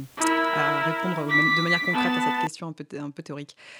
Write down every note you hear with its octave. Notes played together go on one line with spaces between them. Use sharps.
E4 A#4
D6 B6
B3 A5